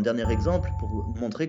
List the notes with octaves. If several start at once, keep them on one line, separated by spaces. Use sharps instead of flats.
G#1 C#2 F#2 A5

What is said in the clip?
dernier exemple pour montrer